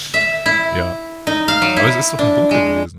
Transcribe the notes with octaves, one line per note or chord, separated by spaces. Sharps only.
E5
E4
D#4
F5
F#3
E4
D4
G#3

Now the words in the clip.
Ja. Aber es ist doch eine Brücke gewesen,